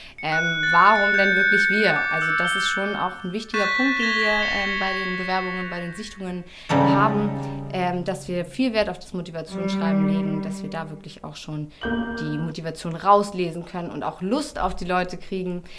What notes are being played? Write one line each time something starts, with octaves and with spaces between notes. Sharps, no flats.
C#7
F#6
A6
C#7
G6
G6
A6
D6
E6
G7
C#6 F#6 G6 A6 B6 E7
G#6 A#6 B6 E7 F7 G7
C#7 F7 G7
C#3 G3 D#4 A4
G3
A#3 G6 F#7